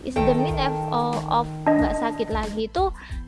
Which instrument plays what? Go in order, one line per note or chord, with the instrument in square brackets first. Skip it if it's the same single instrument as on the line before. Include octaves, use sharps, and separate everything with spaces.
[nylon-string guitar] D#3 A4 G5
[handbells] D4 D#5